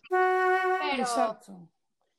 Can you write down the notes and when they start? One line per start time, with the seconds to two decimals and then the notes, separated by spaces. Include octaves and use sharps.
0.11 F#4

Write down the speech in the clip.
Pero Exacto.